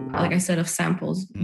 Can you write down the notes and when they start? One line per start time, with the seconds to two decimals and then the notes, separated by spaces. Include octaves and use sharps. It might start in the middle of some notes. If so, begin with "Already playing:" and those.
Already playing: C3
0.14 G2 D3 F3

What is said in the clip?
like i said of samples mm-hmm.